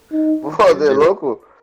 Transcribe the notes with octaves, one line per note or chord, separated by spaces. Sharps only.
D#4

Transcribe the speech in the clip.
Pô, você é louco?